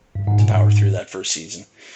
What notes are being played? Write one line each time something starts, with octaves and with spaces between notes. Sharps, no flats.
G2
G#2
A#2
G#2